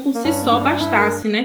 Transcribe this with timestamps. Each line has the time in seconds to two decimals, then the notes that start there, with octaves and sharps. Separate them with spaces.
0.15 A#3
0.24 G2 C#4
0.43 A#3
0.52 G2
0.61 D4
0.80 G2 E4
0.99 A#4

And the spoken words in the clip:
por si só bastasse, né?